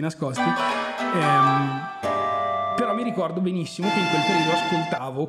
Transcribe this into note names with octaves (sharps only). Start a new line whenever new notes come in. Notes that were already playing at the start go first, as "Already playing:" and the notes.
B3 D5 G5
E4 A#4 B4 C#5
A#3 D#4 G#4
A3 B3 G4 E5
F#4 G5 A5 D6
E4 A4 G5
G2 G3 G#3 E5 F5 D6
F5 A5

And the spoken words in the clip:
nascosti. Ehm, però mi ricordo benissimo che in quel periodo ascoltavo